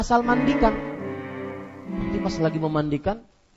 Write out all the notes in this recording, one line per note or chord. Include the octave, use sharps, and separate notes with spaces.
D3 A#3 B3 C#4 D#4
G2 C3
F#3 G#3 C4 E4